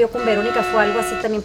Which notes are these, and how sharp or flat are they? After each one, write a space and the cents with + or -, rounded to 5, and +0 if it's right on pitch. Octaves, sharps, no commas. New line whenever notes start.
F#4 -35 E5 +0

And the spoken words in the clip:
yo con Verónica fue algo así también